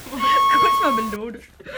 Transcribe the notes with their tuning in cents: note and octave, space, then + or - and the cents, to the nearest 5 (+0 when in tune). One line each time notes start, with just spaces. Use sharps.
C#6 -15